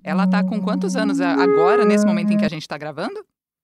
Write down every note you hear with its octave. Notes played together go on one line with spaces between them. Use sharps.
F#3
F#3
C#4
G#4
G#3
G#3